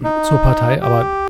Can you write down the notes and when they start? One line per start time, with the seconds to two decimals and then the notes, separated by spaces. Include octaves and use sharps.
0.04 D#4
0.82 G4